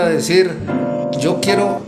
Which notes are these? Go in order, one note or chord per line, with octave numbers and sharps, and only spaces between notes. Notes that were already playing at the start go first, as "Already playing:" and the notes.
A3 E4
C3 D#3 G3 B3 D4 F4
F4 F#4 A4 D5 F5 B5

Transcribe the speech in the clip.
a decir, yo quiero,